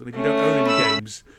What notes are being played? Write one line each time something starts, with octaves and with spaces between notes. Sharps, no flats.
A3 C#4
B5 E6 B6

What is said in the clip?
And if you don't own any games,